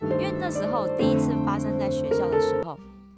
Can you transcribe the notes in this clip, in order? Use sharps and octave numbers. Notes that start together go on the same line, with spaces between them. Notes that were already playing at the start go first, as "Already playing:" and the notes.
Already playing: G2 D#3 A3 A4
C5
D5
F2 D3 A3 C4 C5
A#4
A4